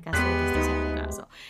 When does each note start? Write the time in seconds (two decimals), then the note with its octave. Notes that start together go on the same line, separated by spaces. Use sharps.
0.13 E2 G#3 B3 G4 F#6 B6
0.55 D2 D#4